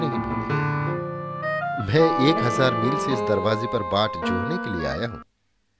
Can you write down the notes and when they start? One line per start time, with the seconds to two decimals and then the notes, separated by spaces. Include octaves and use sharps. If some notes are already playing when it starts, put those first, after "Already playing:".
Already playing: A#2 D5
0.11 A2
0.30 A2
0.49 D3
0.87 F3
1.42 D#5
1.61 F5
1.79 E5
1.98 E3 D5
2.17 F3
2.26 G#3
2.36 A3
2.55 F3
2.82 G3
3.10 G#3 C5
4.22 A#3 B4
4.50 B4
4.78 C#5
4.90 D#5
4.97 E5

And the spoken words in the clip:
नहीं भूलेगा। मैं एक हज़ार मील से इस दरवाजे पर बाट जोहने के लिए आया हूँ,